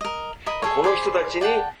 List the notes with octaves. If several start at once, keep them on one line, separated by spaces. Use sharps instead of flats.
A#4 D#5
A#4 D#5 B5 D#6
G#4 A4 C#5
G#4 C5 D5 B5
D5 F#5 G5 A5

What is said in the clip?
この人たちに